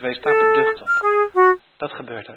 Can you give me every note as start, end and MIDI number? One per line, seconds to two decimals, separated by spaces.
0.23 0.70 69
0.86 0.98 89
1.02 1.22 68
1.33 1.49 66